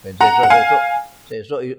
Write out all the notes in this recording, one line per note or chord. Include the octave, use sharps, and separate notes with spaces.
F#5 A#5
F#5
F5 G#5